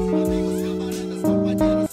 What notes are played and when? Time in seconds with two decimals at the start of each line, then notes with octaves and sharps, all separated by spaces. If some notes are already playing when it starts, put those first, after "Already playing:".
Already playing: F#2 F#3 F#4 A4
0.13 D#4
1.24 A2 G3 D#4
1.61 D#4